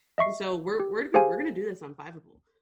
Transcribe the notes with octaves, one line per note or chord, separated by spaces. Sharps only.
D#5 E5 C#6 C7
G4
G4 G#4 C5 F5 G#5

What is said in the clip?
And so we're we're gonna we're gonna do this on Fiveable.